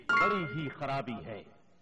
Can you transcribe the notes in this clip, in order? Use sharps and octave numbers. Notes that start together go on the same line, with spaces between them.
C#6 E6 F6 C7